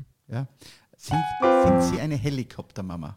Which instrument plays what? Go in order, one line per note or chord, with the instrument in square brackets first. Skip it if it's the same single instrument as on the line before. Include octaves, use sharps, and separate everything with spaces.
[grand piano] F#5 G#5
[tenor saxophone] C4 [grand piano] F4 B4 D6
[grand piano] F2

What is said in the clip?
Ja. Sind, sind Sie eine Helikoptermama?